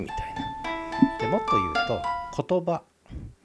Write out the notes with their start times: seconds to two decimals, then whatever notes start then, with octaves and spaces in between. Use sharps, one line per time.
0.08 A5
0.36 A5
0.64 E4
0.92 A5
1.19 A4
1.48 D6
1.75 F5
2.04 B5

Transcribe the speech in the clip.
みたいな。でもっと言うと言葉。